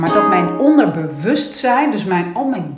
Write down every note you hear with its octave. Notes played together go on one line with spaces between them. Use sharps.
C#4 D#4 G#4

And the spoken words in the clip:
Maar dat mijn onderbewustzijn, dus mijn, oh my